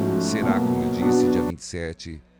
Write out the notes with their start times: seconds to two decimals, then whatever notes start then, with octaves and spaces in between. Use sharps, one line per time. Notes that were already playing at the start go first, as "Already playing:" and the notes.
Already playing: G#2 F3 A3 C#4 F#4
0.42 B2 F#3 A#3
1.01 F#3 B3 D4 F#4